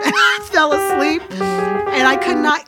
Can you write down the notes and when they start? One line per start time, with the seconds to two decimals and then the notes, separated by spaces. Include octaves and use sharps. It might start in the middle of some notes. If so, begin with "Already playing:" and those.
Already playing: G#4
0.72 G4
0.90 F#4
1.40 G4
1.58 G#4
1.75 G#4
1.86 G4
1.98 F#4
2.10 F4
2.27 B3